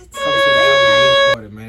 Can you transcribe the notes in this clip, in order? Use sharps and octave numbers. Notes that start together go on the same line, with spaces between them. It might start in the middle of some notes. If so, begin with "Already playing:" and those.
C#5